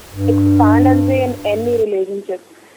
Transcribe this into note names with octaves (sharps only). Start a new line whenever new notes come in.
G2